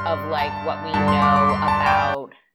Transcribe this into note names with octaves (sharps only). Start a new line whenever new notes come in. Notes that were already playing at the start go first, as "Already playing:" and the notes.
Already playing: G2 C6 F6
A5
G2 D3 A5
C6
D6
D6
C6
A5
G5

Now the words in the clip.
of like what we know about